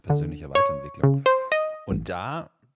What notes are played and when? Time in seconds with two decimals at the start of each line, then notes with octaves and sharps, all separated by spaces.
0.10 D3
0.55 C#5
1.04 C#3
1.26 C5
1.52 D#5
1.91 A1